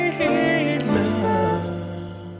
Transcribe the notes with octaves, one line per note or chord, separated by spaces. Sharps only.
C#3 A#3
D4
A4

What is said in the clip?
乐。